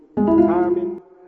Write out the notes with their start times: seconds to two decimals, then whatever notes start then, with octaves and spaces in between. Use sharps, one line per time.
0.17 G#3
0.27 E4
0.38 F4